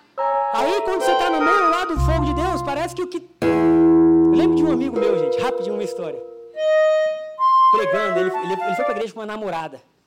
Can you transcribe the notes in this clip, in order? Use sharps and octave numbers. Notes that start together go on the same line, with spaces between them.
C#5 G#5 A#5 E6
A4 E5 A#5
B4 C5 G5
A#4 D#6
C2 F4
E2
F4 A#4 B4
D#5
C6
C#5
E5
F#4
A5
F5
D5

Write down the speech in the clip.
Aí, quando você está no meio lá do fogo de Deus, parece que o que eu lembro de um amigo meu, gente, rapidinho uma história. Pregando, ele, ele, ele foi para a igreja com uma namorada.